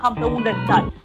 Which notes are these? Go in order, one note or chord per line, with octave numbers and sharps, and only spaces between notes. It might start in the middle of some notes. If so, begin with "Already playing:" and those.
D3 D#3
A3 B4 C#6 F#6
B2 F#3 G#3 A#5 F6 A#6
C#3 G3 A3 C#4 D#4 B4 C#6